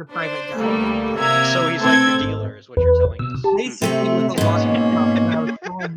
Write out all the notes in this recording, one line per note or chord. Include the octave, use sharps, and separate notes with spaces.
D4 C5
D2 G3 A3 A#3
C3 A#3 E5 A#5 G#6
B2 A3 C4 A4 G#6
G#1
E2 B4
B2 E6
G4 A5
C3 A3 C4
G#2 B2 A#3 C#4